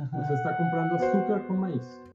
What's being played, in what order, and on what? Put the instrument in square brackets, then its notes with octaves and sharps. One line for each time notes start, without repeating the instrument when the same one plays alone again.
[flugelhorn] F#5
[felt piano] B3 F#4 C5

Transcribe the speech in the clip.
Você está comprando açúcar com maíz.